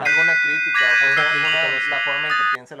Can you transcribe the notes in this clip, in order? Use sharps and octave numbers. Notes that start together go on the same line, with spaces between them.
F#6 G6 B6 C7 D#7
D6 G#6 A#6 B6 F#7
G6 D#7
E6 C7 G7
F7 F#7
D#6 F#6 A6